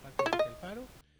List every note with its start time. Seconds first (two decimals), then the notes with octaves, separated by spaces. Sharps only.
0.19 C#5
0.26 E4
0.33 F4
0.39 D#5